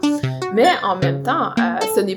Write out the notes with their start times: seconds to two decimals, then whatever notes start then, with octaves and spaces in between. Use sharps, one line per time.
0.03 D4
0.23 C3
0.42 F#4
0.64 A6
1.02 C#3
1.57 A#3
1.81 A4